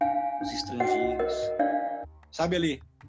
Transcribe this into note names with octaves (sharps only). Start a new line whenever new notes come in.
D4 F5 G#5
D4
F#4 D#5 F#5
A#4 D#5
D4 D5 F5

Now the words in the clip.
os estrangeiros. Sabe ali?